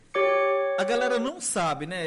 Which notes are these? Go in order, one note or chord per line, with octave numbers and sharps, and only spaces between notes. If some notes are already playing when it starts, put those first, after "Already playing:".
G4 C#5 D6 C#7